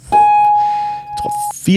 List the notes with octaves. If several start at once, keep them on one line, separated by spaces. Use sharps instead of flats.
G#5